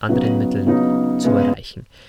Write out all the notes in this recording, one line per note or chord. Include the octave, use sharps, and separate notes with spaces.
C#3 F#3 B3 D#4
C#3 F#3 B3 D#4
C#3 G#3 B3